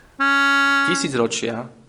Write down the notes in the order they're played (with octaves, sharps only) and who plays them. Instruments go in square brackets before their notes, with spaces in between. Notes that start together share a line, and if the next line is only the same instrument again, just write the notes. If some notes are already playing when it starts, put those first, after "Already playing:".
[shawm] C#4